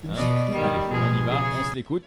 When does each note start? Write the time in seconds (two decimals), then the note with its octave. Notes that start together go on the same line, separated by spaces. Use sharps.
0.17 B2 D5 D#5
0.52 D#3 G3
0.88 B2 F3 G#4
1.30 C#3 G#4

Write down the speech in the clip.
Hein Allez, on y va, on se l'écoute.